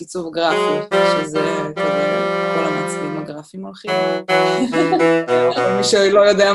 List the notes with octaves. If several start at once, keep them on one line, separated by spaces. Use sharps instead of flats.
F#3 G#3
F3 G3
F3 G3
F3 G3
E3 F#3
E3 F#3
E3
E3
B2
B2